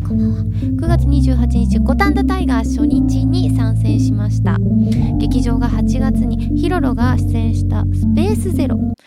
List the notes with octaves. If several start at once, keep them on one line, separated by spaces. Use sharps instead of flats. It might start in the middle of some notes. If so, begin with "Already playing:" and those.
Already playing: A1 G2 D3
A3
C4
C2 C3 A#3
C4
A#3
G3
A3
A3
A#3
D4
C4
C4
C4
D4
A1 A2 C4
D4
C4
G3
G3
A3
A3
F#2 D3 A#3
F#1
D4
C4
C4
A3
A3
A3
A#3
D4
C4
F#1 F#2 D3 A#3
A3
A#3
C4
A3
A#3